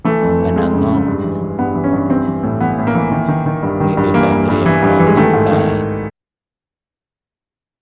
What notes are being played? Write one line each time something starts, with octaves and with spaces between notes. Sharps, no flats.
E3 A3
F2
E3
F2 G#3
C#3
C#3
G2
E3
E3
G2 B3
E3
C#4
G2
E3 C4
E3
A2
E3 B3
A2
A#3
E3
D#3
D#3
D#3
G2
D#3
G2
E3 A#3
G2
G2
E3
G2
E3
G#3
D#3 A3
G#2
D#3